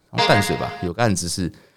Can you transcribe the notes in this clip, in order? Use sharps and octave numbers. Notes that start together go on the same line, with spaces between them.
G#3 A#3
G#3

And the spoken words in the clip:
淡水吧，有个案子是